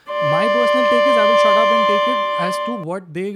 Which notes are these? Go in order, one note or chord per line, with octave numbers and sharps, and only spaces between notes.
D5 C6